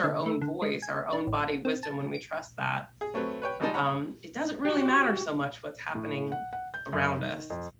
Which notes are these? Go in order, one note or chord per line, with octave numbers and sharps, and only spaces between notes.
D3
A3
D3
G#3
G#5
D4
A1
C4
A5
D7
G#4
F#3 A3 C4 B4 C#5
B4 C#5 G5
G#1 C#2 G3 G#3 D#4 A5
C#5 F#5 A#5 B5
F#4 G4
A2
F#5
F#5
G6
F#2
D#3
F2